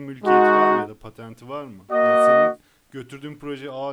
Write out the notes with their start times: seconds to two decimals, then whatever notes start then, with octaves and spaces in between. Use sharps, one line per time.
0.23 G#3 D#4 F#4
1.91 A#3 F#4 D#5